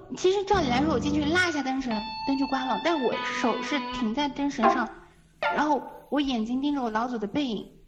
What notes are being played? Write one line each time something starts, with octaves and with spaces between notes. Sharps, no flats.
D2 G2 B2
A5
B3
E4 F4 G4
D5 F5 A5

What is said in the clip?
其实照理来说，我进去拉一下灯绳，灯就关了，但我手是停在灯绳上，然后我眼睛盯着我老祖的背影